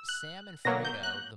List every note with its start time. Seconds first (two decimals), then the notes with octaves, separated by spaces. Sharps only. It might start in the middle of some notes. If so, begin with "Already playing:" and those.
Already playing: E6
0.09 F#6
0.65 B2 F#3 A#3 A#6
0.85 G6
1.03 F#6